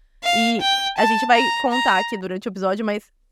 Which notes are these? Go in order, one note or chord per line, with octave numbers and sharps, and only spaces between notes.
F5
G5
A5
A#5
A#5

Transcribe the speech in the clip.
E a gente vai contar aqui durante o episódio, mas,